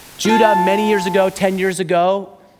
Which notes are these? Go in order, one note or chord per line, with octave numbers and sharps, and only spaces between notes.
F4 A5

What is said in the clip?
Judah many years ago, 10 years ago,